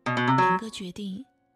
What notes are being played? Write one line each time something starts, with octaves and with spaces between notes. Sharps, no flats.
B2
B2
C3
F#3